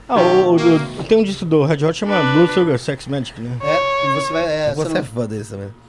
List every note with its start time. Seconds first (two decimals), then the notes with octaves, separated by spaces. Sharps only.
0.16 B2 D#3 A3 C#4 F4 G4
0.58 A#3
2.07 D4 B4
3.63 C#5